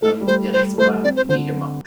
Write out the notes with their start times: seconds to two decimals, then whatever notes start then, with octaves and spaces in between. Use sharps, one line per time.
0.02 A3 A4
0.21 G3
0.27 A3 C5
0.53 G3 C5
0.74 G3
0.78 A3 C5
1.04 C4 D5
1.17 C5
1.29 D3 C5